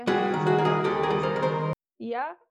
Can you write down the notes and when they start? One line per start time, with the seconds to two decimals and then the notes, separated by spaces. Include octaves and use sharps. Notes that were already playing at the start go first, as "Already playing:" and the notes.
0.07 G3 F#4 G#4
0.34 D#3
0.47 F#4 G#4
0.58 A#3
0.65 G#4 A#4
0.84 D#2 G4 A4
1.03 G#4 A#4
1.10 G3
1.23 A#4 C5
1.36 D#3
1.42 A#4 C5